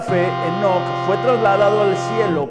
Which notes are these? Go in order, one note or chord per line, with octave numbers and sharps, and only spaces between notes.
C3 F3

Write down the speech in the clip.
fe, Enoch fue trasladado al cielo